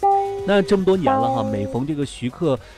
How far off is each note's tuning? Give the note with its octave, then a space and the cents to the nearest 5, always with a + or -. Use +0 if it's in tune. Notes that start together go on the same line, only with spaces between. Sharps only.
G4 +15
C4 +30